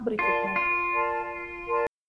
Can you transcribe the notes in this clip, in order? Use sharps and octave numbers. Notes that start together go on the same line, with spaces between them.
F4 A#4 D5 A5 C6
F4
A#4 D5 A5 C6
A#4 D5 A5 C6